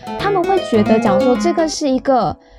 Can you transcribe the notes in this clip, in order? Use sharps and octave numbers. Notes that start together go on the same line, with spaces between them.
A3
D#3
F#4
D#5
A2
A#3
C3
C#4
G#3
G4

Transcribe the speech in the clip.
他们会觉得讲说这个是一个。